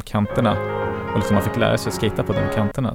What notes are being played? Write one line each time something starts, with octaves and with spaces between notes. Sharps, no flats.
C5
G#1 G#2 F#3 C#5
C5
G#4
A#4
C5
F1 F2 C#3 G#3 A#4
G#4
A#4
C5
G#1 F#2 C#3 G#3 D#5
F2 C#3 F#3
C#5
C#2 C#3 G#3 D#5